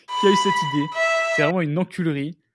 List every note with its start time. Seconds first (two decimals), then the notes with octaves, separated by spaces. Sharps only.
0.10 B5
0.94 E5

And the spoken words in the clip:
qui a eu cette idée. C'est vraiment une enculerie